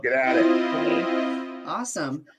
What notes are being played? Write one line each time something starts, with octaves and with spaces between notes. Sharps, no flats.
C4 E4 F4 D#5